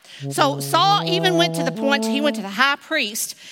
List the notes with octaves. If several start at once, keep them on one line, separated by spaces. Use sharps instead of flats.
C#3
C#3
D#3
E3
A3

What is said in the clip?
So Saul even went to the point, he went to the high priest